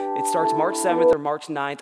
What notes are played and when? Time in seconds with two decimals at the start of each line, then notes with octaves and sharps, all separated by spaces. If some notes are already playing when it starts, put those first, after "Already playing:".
Already playing: D4 G4 D5
0.40 A3 E4 A4
0.89 B3 E4 B4 D5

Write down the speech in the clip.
It starts March 7th or March 9th.